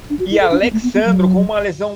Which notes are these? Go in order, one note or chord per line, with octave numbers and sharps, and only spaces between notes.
D4
F#4
E4
A4
D4
B3
A3
B3
B3
F#3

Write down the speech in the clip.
e Alexandro com uma lesão